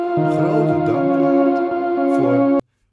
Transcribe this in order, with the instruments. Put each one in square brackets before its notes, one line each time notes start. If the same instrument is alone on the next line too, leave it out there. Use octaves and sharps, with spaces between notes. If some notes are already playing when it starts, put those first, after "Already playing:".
Already playing: [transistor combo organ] F4
D#3
F4
F4
C#4
F4
F4
F4
C#4
C#4